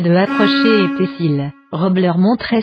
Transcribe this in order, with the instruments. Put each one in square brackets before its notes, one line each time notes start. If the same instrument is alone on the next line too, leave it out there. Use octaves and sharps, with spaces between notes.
[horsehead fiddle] C#4